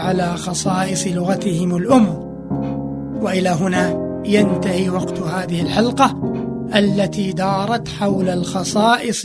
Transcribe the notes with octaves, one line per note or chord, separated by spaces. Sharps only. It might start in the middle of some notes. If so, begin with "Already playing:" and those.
D#2 D#3 A3
F#2 D#3 F#3 A3 C#4
C3 F3 A3 C4
C#2 C#3 F3 C4
C#2 C#3 A3 C4
A2 A3 C4
F2 C3 F3 C4 D#4
F2 C#3 F#3 C4 D#4
C3 F3 C4 D#4
F2 C#3 F#3
C#2 C3 F#3 A#3
D#2 D#3 A#3 D#4
C2 C3 D#3
F2 C#3 F#3 A3 C4
C3 F3 A3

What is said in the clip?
على خصائص لغتهم الأم. وإلى هنا ينتهي وقت هذه الحلقة التي دارت حول الخصائص